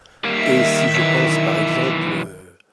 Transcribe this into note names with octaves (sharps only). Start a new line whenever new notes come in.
D#3 G3 A#3 E5
B1 E3